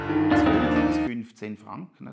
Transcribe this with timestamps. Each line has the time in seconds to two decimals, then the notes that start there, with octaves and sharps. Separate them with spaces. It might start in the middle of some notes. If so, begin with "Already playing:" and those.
Already playing: G1 G2
0.09 D#3
0.31 D#2 D4 F4
0.46 C4 D#4
0.53 F3
0.61 A#3 D4
0.76 D#4